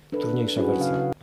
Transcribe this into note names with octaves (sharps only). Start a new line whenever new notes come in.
D4 A4 B4
F#3 C#4 E4 F#4 G#4 B4
C#3 F5